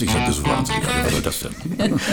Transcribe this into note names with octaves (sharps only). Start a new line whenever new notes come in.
A2
B2
D3
C3
A3
B3